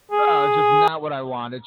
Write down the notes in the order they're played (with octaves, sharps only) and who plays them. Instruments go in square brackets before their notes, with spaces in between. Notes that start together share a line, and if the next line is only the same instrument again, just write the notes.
[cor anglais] G#4